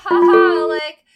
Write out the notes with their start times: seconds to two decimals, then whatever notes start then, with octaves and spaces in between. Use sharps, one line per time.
0.11 F4
0.22 F4
0.33 A4